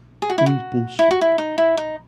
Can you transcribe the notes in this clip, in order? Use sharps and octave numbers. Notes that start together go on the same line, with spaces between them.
G#4
F#4
E4
F#4
E4
F#4
E4
D#4
E4
D#4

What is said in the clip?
um impulso.